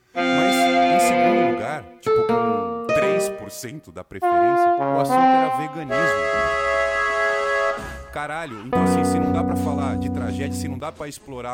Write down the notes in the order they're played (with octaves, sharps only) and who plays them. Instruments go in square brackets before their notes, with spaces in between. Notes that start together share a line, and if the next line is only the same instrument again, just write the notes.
[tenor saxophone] F3 [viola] C4 F5
[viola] B3 F4
[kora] A4
A#3
D#5
G3
[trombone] F4
C#3
C4
[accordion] G#4 C#5 E5
[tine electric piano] F#2 B3